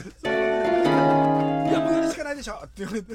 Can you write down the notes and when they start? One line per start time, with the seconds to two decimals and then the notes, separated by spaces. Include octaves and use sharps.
0.25 A3 F#4 D5
0.64 F4 A#4 F5
0.85 D#3 C#4 G#4 B5
1.40 F5
1.65 D#4 E4 A#5